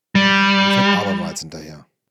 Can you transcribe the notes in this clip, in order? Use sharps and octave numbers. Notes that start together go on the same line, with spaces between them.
G3